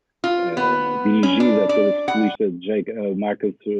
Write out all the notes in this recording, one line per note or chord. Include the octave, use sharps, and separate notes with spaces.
F4
B3
C#4
D4
D5
F#5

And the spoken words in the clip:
uh, dirigida pelo futebolista Jake, uh, Marcus